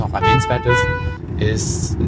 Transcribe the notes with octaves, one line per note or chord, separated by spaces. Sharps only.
A4
B4